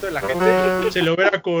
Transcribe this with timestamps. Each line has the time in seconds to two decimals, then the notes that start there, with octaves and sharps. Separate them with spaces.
0.22 G2
0.28 C3
0.34 F3
0.40 F#3